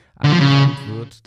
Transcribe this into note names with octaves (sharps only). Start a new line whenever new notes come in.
D3
F3
C#3